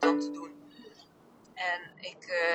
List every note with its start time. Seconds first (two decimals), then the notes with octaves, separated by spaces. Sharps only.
0.03 D4 A4 B4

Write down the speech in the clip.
dan te doen. En ik